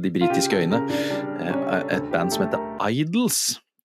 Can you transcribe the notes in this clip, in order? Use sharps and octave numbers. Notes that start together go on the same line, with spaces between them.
F4
C#3 G4
A4
C#3 A#4
D4
G3 D4
G3 C#4
A4
D2 A4
G4
A3 A4
A#4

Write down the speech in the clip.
de britiske øyene. Et band som heter Idols.